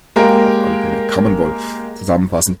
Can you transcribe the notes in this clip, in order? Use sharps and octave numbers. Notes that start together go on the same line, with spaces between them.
G#3 A#3 G4 A#4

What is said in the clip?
auf alle Fälle kann man wohl zusammenfassen.